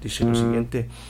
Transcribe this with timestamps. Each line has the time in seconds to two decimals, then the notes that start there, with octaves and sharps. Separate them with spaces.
0.22 A#2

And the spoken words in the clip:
Dice lo siguiente,